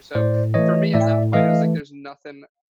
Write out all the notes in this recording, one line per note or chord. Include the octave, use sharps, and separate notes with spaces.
A2 C5 D5
E3 A3 C#5 D#5
A2 D5 E5
E3 A3 D#5 F5